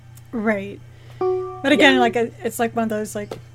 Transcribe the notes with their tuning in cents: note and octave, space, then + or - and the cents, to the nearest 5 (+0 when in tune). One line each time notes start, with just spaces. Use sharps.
F#4 +0 D6 +0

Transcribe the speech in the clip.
right? But again, yeah. like it's like one of those like